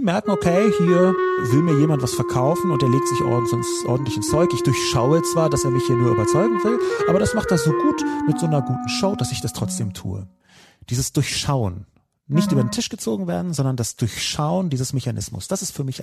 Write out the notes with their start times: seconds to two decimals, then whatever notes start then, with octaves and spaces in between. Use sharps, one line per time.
0.24 G#4
0.44 F#4
0.55 G#4
0.87 F#4
1.17 F#4
1.49 F4
1.69 G#4
1.80 F#4
2.11 F4
3.97 D#4
4.28 F4
4.59 F4
6.65 G#4
6.76 F#4
6.90 A#4
6.99 G#4
7.23 B4
7.46 A#4
7.69 F4
7.92 D#4
8.00 D4
8.23 D4
8.31 B3
9.56 F#3
12.34 G#3
12.46 F#3
12.56 G#3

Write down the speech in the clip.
merken, okay, hier will mir jemand was verkaufen und er legt sich ordentlich ins Zeug. Ich durchschaue zwar, dass er mich hier nur überzeugen will, aber das macht er so gut mit so einer guten Show, dass ich das trotzdem tue dieses Durchschauen, nicht über den Tisch gezogen werden, sondern das Durchschauen dieses Mechanismus, das ist für mich